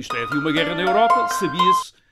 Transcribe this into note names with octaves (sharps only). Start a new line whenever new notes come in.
D#6
F6
D4
F5
C6
G6
C6